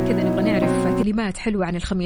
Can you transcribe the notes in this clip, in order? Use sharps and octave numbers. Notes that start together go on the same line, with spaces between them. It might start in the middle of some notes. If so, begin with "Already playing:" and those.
Already playing: B2 F#3 E4
D#4
E4
D#4
B2 F#3 C4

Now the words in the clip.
كذا نبغى نعرف كلمات حلوة عن الخميس.